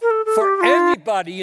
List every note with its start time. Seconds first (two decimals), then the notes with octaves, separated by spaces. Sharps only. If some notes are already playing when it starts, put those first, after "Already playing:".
0.02 A#4
0.10 A4
0.26 A4
0.41 G4
0.56 G4
0.61 F4